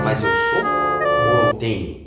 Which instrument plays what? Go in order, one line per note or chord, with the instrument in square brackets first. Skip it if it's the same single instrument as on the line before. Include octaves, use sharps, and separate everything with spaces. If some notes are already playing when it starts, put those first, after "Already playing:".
Already playing: [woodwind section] D2 D3 F3 G#3 D4
A#4
D2 D3 F3 G#4
D#5
D5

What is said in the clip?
mas eu sou? Ou eu tenho?